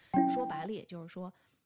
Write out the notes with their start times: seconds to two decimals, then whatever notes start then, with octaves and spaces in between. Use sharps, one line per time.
0.14 F#3 C#4 E4 G5